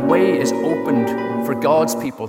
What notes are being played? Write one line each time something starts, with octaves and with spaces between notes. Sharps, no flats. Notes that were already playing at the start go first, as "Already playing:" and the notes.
Already playing: A#2 C#4 E4 F#4
A#4
A#2 B4
A#4
B4
A#2 A#4
G4
A#4
B4
A#2
A#2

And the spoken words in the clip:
way is opened for God's people